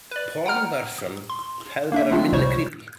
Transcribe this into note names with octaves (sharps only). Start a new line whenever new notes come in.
B4 D5
F#5 G5 A#5 F6
C6
A#3 D4 E5
F#3 G#3 A3 C4 D4 F4
C2 C3 G3 C5 C#5 C#6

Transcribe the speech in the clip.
pornversion hefði verið að minna creepy.